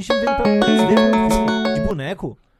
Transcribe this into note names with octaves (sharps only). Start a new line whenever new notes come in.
C#5
C#4
G#3 C#5
F#4
A3
F#3
A3
C#5
F#3
F#3
F#4
C#5